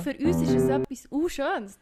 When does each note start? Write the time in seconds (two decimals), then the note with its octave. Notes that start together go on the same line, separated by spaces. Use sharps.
0.25 E2
0.48 C3